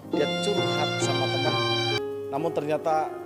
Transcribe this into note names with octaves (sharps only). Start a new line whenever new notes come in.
F3 F5
A#2
A#2 G5
A#2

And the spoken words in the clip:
dia curhat sama teman. Namun ternyata